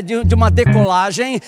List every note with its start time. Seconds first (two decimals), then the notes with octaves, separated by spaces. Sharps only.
0.24 F2
0.66 C3 G#3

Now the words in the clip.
de, de, uma decolagem